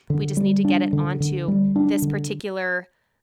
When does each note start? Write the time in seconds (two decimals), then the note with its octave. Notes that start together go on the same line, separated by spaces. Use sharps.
0.10 D3
0.37 G3
0.65 D4
0.93 D3
1.20 D3
1.48 G3
1.76 D4
2.02 D3